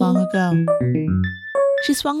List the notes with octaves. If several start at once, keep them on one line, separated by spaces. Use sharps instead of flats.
B3
D#5
G#6
E3
D5
B2
D#3
F#2
A6
C#5
A6